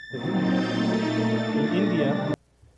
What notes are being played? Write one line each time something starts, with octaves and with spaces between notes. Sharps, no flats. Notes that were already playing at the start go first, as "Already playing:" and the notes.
Already playing: A6
A#2 F#3 C4 D#4
G6
A#2 A3 D#4 A6
A#2 A3 D4
A#6
C3 D#3 G3 D4 A6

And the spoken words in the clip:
the Hindus. In India,